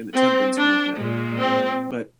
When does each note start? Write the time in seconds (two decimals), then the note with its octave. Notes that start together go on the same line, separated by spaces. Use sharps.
0.14 C4
0.57 D4
0.97 A#2 G#3
1.40 C4